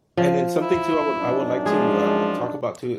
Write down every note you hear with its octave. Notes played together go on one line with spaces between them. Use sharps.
F3
E4
F#2 D4 D#4
F3 G#3 G#4